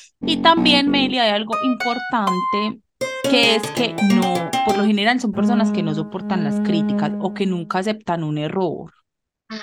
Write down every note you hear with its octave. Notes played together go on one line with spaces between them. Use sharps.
F#1
B1
G1
D#5
F#5
C6
C5
C#4
G#3
D3
E3
G5
A#3
C4
E3
C4
G4
G#3
G#3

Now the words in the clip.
Y también, Meli, hay algo importante que es que no, por lo general son personas que no soportan las críticas o que nunca aceptan un error.